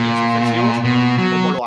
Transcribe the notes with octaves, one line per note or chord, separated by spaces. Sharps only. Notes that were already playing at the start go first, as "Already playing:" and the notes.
Already playing: A#2
B2
F#3